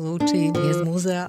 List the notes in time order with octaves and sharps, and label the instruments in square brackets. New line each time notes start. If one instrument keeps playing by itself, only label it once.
[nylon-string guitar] D4
F3